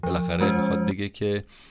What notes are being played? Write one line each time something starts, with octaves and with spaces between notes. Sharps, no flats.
F3
G#3 C#4 F4 C5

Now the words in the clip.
بالاخره می‌خواد بگه که